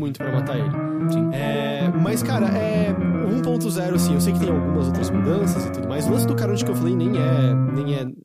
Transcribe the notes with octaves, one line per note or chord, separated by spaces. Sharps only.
D3 D4
C#3 C#4
D3 D4
D3 D4
D#3 D#4
E3 E4
A3 A4
A3 A4
F3 F4
E3 E4
B2 B3
A#2 A#3
A2 A3
G2 G3
E3
F2 F3
F#2 F#3
F2 F3
E3
E3
F2 F3
E3
F2 F3
G3
F#2 F#3
G2 G3
E3
F2 F3
F#2 F#3
A3
A#2 A#3
B2 B3
B3
C3 C4
D3 D4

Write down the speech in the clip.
muito para matar ele. Sim. É, mas, cara, é. 1.0, assim, eu sei que tem algumas outras mudanças e tudo mais. O lance do Caronte que eu falei nem é, nem é